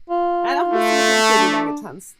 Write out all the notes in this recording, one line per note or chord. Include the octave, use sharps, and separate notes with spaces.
F4
A3
D4